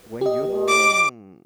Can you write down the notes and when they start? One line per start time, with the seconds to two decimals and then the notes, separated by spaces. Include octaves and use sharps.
0.21 G4 D#5
0.67 D6